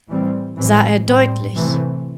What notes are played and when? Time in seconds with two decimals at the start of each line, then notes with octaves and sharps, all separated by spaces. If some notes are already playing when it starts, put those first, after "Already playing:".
0.08 A2 E3 G3 C4
0.57 A2 E3 G3 C4
1.06 A2 G3 C4
1.56 C3 E3 A3 C4